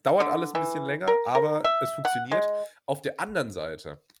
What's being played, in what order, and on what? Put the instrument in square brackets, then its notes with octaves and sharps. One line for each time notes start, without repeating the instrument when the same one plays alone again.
[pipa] D3
E3
A#4
A#4
E5
F#5
G#3